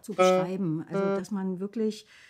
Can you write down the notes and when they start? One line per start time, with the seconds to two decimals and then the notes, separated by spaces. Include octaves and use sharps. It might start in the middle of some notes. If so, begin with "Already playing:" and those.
0.19 F#3
0.94 G3